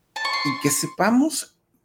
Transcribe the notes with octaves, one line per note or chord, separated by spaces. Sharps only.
A5
C#6
C6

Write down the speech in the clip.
Y que sepamos